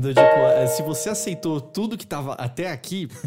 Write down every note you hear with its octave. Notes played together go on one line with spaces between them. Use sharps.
A#4 C#5 D#5 A5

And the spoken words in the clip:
Do tipo, é, se você aceitou tudo que tava até aqui,